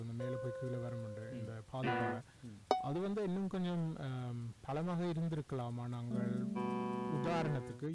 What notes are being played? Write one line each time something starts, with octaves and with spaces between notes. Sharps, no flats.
C5
A#2 B3
F#5
G3 A3
B2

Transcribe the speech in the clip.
இந்த மேலே போய் கீழே வரமுண்டு இந்த பாதிப்பால். அது வந்து இன்னும் கொஞ்சம் பலமாக இருந்திருக்கலாமா? நாங்கள் உதாரணத்துக்கு